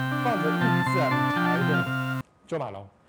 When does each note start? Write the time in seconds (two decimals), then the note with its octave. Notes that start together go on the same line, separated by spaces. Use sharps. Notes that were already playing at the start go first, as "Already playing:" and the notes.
Already playing: C3 G5
0.12 D4
0.36 F3
0.61 C3 A5
0.86 C3 C6
1.11 D4 A5
1.36 F3 G5
1.46 A5
1.55 G5
1.61 C3
1.74 F5
1.86 C3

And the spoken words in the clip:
放着一整排的 Jo Malone。